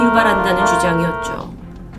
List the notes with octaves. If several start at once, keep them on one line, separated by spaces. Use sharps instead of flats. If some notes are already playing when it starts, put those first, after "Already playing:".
Already playing: A3 A#4
D4
F4
A3
A3